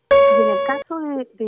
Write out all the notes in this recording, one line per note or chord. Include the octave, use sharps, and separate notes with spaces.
C#5